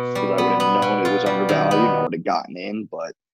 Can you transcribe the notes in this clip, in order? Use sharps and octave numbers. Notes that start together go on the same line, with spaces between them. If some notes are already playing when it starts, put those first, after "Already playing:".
Already playing: B2
G3
B3
B3
B2
F4
G3
D#3
B3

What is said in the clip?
because I would have known it was undervalued and I would have gotten in, but